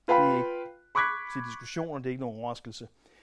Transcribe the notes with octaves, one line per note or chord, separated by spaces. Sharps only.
F4 B4 F5 G5 B5
B5 C#6 D6 F#6 G#6 B6